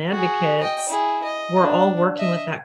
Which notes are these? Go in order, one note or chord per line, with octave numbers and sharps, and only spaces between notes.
F#4 G#4
D#5 G5
E4 G#4
D#5
D4
D#5 E5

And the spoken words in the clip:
advocates, were all working with that